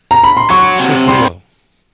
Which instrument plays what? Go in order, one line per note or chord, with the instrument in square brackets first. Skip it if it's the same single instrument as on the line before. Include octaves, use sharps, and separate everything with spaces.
[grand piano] A#5
B5
C6
[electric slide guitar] F#3 [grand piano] C#6
[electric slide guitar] C3
[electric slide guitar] G3 [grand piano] C6